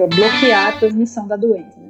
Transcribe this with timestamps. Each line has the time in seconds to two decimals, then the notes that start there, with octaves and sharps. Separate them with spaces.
0.12 A4
0.23 B3
0.33 D4
0.44 D4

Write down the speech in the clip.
Bloquear a transmissão da doença.